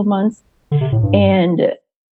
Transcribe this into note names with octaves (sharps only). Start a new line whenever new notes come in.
D3
C3
A2
G2